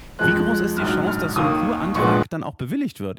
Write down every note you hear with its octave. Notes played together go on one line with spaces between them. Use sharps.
F2 F3 G#3 F#6
A#1 G#2 F#3 F6
F6
D#2 D#3 A#3 D#6
A#1 A#2 G#3 B3 C#6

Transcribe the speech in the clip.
Wie groß ist die Chance, dass so ein Kurantrag dann auch bewilligt wird?